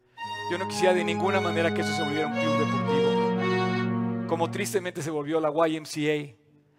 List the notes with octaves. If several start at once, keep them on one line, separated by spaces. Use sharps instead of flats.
G#2 G#3 A#5
G#5
F#5
F#5
A#2 F#3 A#3 C#5
A#4
F#4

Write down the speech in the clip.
Yo no quisiera de ninguna manera que eso se volviera un club deportivo, como tristemente se volvió la YMCA,